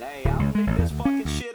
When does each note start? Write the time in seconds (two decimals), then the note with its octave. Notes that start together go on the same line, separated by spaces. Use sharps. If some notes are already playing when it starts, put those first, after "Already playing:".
0.25 D1
0.39 C#2
0.55 G#3
0.67 A1
0.78 E2
0.90 D2
1.05 C#4
1.25 D2